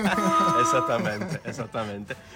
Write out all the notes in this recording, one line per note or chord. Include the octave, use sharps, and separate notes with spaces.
E4 D#6